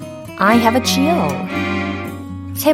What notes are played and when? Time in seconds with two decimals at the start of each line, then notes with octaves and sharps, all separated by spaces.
0.43 A#3 C#4 F4 G4
0.82 F#3 D#5
1.47 G3 C#4 D4 F4 G4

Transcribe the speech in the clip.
I have a chill. 세